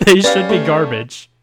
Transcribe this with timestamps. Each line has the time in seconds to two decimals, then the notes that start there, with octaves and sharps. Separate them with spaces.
0.24 C#4 G4 B4 D5 F5
0.49 A3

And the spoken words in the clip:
they should be garbage.